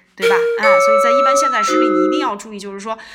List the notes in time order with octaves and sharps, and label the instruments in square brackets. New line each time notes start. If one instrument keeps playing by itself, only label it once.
[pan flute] A#4
[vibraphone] C#5 D6 [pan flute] E6
[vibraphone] D#4 F#4 C5